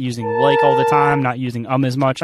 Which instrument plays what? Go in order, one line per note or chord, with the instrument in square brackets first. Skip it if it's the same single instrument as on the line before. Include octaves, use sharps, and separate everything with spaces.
[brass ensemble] A#4 A5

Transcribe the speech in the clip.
using like all the time, not using um as much.